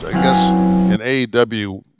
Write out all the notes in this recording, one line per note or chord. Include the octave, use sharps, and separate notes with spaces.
F#3 C4 C#4 E4 B4 F5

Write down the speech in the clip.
I guess in AEW